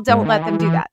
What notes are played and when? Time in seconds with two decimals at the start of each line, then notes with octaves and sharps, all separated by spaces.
0.08 G#2
0.25 D#3
0.42 E3
0.59 E3